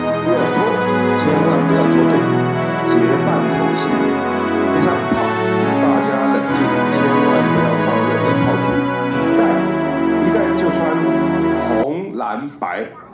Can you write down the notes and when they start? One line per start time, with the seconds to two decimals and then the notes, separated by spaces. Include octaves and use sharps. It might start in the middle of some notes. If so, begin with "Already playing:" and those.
Already playing: E2 B2 G#3 D#4 D#5
0.36 G#2 F#3 B3 B4
0.79 G#4
1.23 E2 C#3 E3 G#3 B3
1.67 E4
2.10 E2 B2 F#3 F#4
2.54 E4
2.98 C#3 E3 A3 F#4
3.42 G#4
3.85 F#2 C#3 G#3 B3 F#4
4.29 E4
4.72 A2 F#3 A3 F#4
5.16 A4
5.60 C#3 G#3 C#4
6.47 E2 B2 G#3 B3 D#4 B4
6.91 C#5
7.35 A2 E3 G#3 D#4 B4
7.79 C#5
8.22 B2 F#3 C#4 B4
9.10 D#2 C#3 F#3 E4